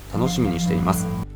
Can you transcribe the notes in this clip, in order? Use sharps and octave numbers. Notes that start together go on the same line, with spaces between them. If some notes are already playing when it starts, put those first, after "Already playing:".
F3
F5
F3
G2
D3
A2